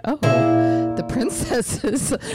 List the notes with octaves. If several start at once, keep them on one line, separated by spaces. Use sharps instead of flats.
A#2 E4 G#4